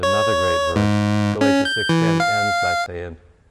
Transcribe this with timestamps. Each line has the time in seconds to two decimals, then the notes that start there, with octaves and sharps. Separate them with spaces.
0.03 C#5
0.76 G#2
1.41 C#4
1.65 G6
1.89 E3
2.20 F5